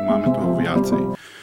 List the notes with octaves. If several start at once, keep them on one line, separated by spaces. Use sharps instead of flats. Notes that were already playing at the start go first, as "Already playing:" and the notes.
Already playing: E5
G#3
C3
F3
C3
G3
G3